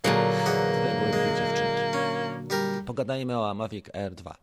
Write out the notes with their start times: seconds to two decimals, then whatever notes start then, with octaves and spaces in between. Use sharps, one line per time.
0.04 A#2 D3 F#3 A#3 G#4
0.46 E2 D#5 F#5
1.13 G#3
1.93 C#4
2.50 G3 G4 A#4